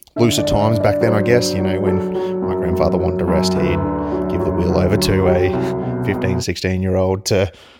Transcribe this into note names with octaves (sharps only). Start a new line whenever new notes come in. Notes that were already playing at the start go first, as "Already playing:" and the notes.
D3 E5
D5
G2
E5
G2
D5
F#3 C5
G2
F#3
F#3 A4
F#3
F#2
F#2
F#3
F#2
D2 B4
D3
F#3
F#3
D2
F#3
F#3 G4
C2
B2
B2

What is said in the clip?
looser times back then, I guess. You know, when my grandfather wanted to rest, he'd give the wheel over to a 15, 16 year old to,